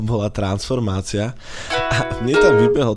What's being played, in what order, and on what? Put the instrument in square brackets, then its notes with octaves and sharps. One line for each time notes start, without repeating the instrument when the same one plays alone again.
[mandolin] E4 F#4 B4
[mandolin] A#3 D#4 [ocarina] G#4